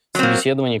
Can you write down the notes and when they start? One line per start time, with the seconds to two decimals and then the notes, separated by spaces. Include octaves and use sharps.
0.15 F#3
0.19 C4
0.23 A#3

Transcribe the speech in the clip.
собеседований